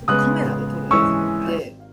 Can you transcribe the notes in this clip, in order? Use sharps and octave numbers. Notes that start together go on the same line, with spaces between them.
C#3 G#3 B3 D#6 F#6
E3 G#3 C#4 C#6 E6